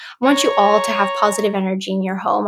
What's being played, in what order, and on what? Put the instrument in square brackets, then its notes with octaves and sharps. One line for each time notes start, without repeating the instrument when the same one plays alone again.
[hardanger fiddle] C#5 A#5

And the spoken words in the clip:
I want you all to have positive energy in your home.